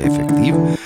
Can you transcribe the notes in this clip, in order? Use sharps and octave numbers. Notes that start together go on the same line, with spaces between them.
D3
D3
E3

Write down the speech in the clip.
efectiv,